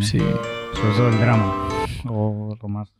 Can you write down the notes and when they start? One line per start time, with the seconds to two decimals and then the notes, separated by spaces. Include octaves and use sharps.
0.19 A#2
0.43 D5
0.75 G2
0.96 G4
1.12 E5
1.33 C4
1.70 A4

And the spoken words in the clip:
Sí. Sobre todo el drama o lo más.